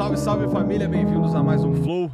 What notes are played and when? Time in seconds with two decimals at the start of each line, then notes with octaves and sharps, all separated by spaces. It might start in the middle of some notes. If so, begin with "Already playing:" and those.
Already playing: C#2
0.10 D4
0.31 B2
0.52 G#3
0.74 E1
0.95 G#3
1.16 E2
1.38 C#3
1.58 E2